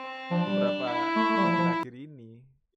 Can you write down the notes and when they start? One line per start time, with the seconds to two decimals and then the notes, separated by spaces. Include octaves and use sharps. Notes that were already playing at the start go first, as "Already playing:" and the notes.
Already playing: C4
0.31 F3 D4
0.45 G3
0.87 E4
1.16 A3
1.30 A3
1.37 G3
1.43 F3
1.58 F3